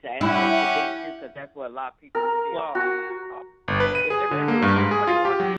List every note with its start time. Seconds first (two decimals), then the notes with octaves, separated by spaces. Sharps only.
0.21 C#4 E4 G4 F#5
2.15 A#4
2.75 F#4
3.68 G1
3.80 B4
3.95 D#7
4.10 G#4
4.31 D3
4.48 A#3
4.62 G2
4.76 G#2
4.91 G#4
5.07 F4
5.25 G4
5.40 F#3